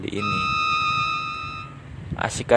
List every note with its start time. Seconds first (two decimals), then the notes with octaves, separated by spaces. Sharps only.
0.19 D#6 E6